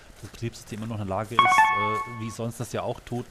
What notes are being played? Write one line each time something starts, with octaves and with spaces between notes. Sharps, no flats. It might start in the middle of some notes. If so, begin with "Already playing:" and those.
C#6
F#5
C#6
A5
C#6